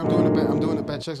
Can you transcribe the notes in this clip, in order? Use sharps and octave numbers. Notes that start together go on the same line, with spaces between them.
G2 A#2 D#3 F#3 G#3 A3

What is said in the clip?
I'm doing the bed. I'm doing the bed checks.